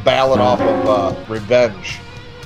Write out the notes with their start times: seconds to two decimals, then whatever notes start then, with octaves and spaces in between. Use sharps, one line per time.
0.07 E5
0.35 G#2 E5 F#5
0.59 C4 C#4 F4 F#4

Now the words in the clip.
ballad off of uh, Revenge?